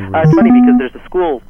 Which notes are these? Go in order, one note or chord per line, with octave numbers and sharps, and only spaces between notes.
D#3
E4
A#3
B3